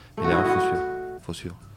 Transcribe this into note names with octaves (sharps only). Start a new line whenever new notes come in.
A3
F#4
E4
D#5
F#4